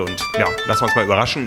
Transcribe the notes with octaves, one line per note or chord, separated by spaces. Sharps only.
D5
D6
A3
E5
A4
E6
A5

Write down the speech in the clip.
Und ja, lassen wir uns mal überraschen.